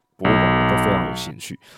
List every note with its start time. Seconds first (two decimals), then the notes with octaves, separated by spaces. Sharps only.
0.25 B1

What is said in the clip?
博物馆我都非常有兴趣，